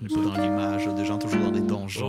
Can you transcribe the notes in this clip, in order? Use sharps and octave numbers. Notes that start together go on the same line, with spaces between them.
D#4
D#4 D5 F5
G3 A3 F4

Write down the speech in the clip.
N'est pas dans l'image, des gens toujours dans des donjons.